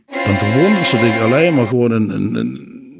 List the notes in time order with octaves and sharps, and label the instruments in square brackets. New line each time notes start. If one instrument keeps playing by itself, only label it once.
[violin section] C4 C#4 E4 F4 G5 C7